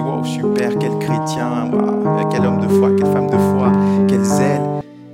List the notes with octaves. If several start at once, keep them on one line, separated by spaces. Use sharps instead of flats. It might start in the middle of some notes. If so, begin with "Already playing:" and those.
Already playing: D#3
B3
G#3
D#3
D#3
B3
G#3
D#3
G2
G3
D3
G2
G2
G3
D3